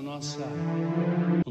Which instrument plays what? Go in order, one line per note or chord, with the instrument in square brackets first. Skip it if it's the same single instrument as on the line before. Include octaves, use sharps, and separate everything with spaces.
[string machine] D3
E3
F3